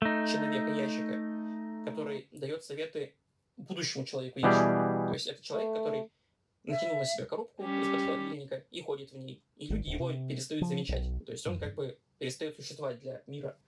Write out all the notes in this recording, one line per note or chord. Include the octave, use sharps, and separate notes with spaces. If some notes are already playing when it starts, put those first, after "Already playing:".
A3 D#4
B2 E3 G3 G4 G#4
A3
E5
G3 C#4 G4
G#1
D1
C3
F3
B1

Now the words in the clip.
человека-ящика, который дает советы будущему человеку-ящику. То есть это человек, который натянул на себя коробку из-под холодильника и ходит в ней. И люди его перестают замечать. То есть он как бы перестает существовать для мира.